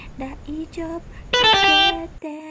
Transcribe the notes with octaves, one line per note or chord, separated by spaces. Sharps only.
B4
A4
G4
G4